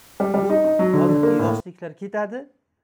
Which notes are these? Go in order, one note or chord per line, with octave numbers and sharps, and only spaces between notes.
G3
G3
D#4
D#4
F#3
D3
D3
A#3
A2